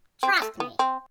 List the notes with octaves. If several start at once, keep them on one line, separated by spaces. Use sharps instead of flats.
C4
A3
B3
C4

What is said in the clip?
Trust me.